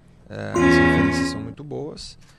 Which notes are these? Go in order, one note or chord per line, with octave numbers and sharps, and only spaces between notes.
E2 C#4 F4 C6